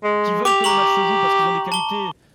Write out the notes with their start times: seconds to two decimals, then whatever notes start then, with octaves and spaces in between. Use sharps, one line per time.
0.03 G#3
0.45 G4 D6 F7
0.64 A#5 C#6 F#7
1.72 A5 G7